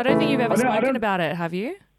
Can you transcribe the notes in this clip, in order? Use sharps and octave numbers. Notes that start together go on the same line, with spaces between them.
C#3 E3 A3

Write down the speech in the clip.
I don't think you've ever spoken about it, have you?